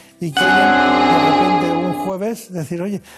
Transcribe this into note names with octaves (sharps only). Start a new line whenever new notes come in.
F#2 F#3 C4 D4 G#4 F#5